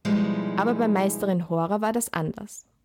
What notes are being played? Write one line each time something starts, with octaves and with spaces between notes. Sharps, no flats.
B2 F3 G3 G#3 D#4 E4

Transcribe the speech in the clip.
Aber bei Meisterin Hora war das anders.